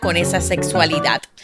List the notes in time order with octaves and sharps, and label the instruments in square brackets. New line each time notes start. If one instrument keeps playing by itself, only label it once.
[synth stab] F#2 G5
C#3 F#3
E2
D3 F#3
A2 F#5
E3 D5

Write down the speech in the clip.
con esa sexualidad.